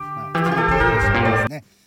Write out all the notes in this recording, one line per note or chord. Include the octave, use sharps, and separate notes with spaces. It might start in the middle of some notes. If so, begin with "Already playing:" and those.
Already playing: D3 G4
E3 G4
F3
G4
E3 A4
D3 C5
A#2 A#4
A2
G2 C5
A#2
A2 D5